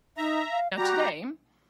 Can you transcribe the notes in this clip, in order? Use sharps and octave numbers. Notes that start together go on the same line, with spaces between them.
D#4 E5 A#5
F5
G3 F#4 G4 A#5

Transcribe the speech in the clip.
Now today,